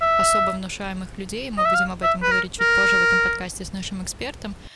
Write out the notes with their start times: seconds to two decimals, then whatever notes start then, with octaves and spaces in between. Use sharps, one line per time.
0.01 E5
1.58 D#5
1.66 E5
1.74 F5
2.03 E5
2.23 B4
2.31 A#4
2.61 A#4